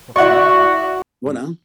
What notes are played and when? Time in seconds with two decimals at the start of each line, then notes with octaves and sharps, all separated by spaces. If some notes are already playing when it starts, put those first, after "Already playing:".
0.16 E4 F#4 D5 F#5 C#6